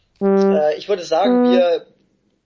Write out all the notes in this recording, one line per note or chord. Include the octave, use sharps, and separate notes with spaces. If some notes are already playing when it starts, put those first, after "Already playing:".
G3
B3